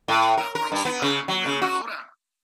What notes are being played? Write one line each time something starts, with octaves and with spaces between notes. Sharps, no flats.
A2
A#4
A#4
G2
B3
C#3
F#3
C#3
F#4